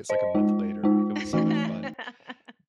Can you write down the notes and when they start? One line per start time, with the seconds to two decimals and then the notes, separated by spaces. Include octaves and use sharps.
0.10 C5 D#5
0.35 G#3 D#4
0.83 G#3 D#4
1.33 E3 A3 D#4